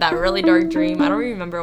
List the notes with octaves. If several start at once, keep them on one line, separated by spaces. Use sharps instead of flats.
F4
E4
D#4
D4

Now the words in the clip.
that really dark dream. I don't remember